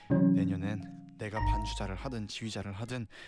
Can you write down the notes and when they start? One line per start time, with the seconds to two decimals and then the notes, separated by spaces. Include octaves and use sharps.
0.10 C3 E3 F#3 C#4
1.37 G#1 A#5